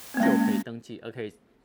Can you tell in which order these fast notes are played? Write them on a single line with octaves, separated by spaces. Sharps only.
C4 A#3 G#3 C#4